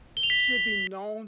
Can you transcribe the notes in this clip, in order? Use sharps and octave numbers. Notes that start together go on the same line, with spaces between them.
G7
F7
B6